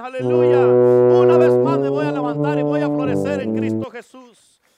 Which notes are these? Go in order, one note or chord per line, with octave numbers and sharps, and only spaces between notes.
B2
C#3
D3
D3
G2
A2